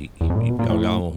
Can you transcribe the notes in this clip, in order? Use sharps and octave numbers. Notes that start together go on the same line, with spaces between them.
E2
F2
A2
A#2
B2
A#2
A2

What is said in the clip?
y, y, hablábamos